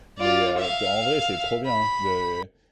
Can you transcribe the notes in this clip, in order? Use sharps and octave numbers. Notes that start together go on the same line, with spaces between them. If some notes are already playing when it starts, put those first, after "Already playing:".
F4 D5
E5 F5
B5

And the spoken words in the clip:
Mais en vrai, c'est trop bien hein, de